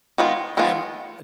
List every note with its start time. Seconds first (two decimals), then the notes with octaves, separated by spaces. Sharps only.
0.18 D#3 G#3 B3 F4
0.57 D#3 G#3 B3 F4